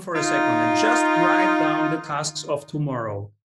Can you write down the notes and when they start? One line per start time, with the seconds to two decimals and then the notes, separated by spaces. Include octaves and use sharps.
0.14 D#4 F4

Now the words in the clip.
for a second and just write down the tasks of tomorrow